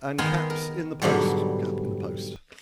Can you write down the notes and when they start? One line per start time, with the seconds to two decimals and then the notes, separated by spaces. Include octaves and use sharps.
0.18 D#3 B3 A#4 F5 G#5 C6
0.50 A#4
1.02 G#2 B2 D3 F#3 G3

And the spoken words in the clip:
And caps in the post. Cap in the post.